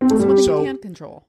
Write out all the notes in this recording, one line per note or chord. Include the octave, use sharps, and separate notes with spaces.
C4
A3
G3
G4